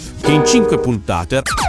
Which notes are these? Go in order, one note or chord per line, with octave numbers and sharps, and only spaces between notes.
D#3 G3 G#3 B3 G#4